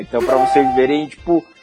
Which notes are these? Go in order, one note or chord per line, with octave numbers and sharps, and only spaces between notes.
F#4
E5
G5